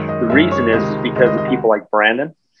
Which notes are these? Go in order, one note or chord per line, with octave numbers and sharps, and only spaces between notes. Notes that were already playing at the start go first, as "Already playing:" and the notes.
Already playing: F#2 D#3 G#3
D#5
F#2 D#3 G#3 E5
C#5
C#2 C3 D#3 G#3 D#5
C#2 C3 D#3 G#3 D#5
D#5
D#5
F#4